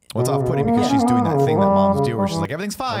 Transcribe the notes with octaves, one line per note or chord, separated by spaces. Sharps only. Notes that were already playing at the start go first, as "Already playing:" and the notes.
B2
C#3
B2
C#3
A#3
B3
C#4
A#3
B3
E3
C#3
D#3
G3
C#3
G3
E3